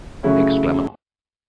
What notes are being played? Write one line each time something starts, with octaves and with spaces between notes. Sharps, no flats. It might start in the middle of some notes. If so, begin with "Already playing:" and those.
C#3 F#3 A3 C#4 E4